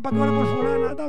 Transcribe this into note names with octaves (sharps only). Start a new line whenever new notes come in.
A2 A3 G#4 C#5
F2 A#4